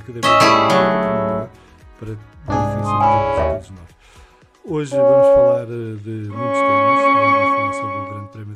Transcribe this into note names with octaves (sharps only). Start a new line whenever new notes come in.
C#4 D#5 E5
G3 A3 E4 G#4
F#3
C2 G#2 D4 G#4
C6 D#6
C#4 E4 G#5 B5
D#2 C#5 E5
C#4
C#4 C#6